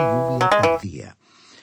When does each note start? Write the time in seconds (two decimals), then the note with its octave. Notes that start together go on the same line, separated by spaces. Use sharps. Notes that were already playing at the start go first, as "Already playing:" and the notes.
Already playing: E3
0.41 F#3
0.51 G#3
0.63 E3